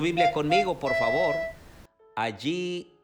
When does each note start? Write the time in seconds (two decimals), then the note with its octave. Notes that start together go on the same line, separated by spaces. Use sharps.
0.17 F5
0.50 F5
0.85 E5